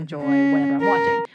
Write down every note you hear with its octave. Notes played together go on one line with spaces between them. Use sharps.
C#4
A#4